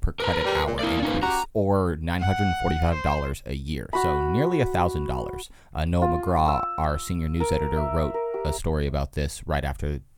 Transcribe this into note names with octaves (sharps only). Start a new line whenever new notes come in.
A#4 B4 A#5
G3
A#2
A#3 E4 D5
C#4 D#4 B4
C#4 F#4 G4 A#5
F#5
C5
F#4 B5
F4
E6
A#4
E5
A#4
G4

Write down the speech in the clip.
per credit hour increase or $945 a year. So nearly $1,000. Uh, Noah McGraw, our senior news editor, wrote a story about this right after